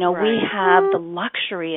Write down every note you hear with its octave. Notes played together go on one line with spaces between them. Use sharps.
G#4
G4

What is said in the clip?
know, right. we have the luxury